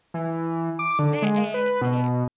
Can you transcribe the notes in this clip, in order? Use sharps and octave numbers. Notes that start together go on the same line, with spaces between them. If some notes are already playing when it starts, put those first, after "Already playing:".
E3
D6
D3
G#3
B4
B2